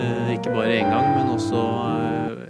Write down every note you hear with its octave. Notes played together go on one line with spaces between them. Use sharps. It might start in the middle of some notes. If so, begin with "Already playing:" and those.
Already playing: A#2 F#3 G#3 A#3
F#3
A#3
A#3 B4
F#3 C#5
G2 G5
A2 G5
E3
A2
G#3
G3
D#3
A#3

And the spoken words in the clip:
ikke bare én gang, men også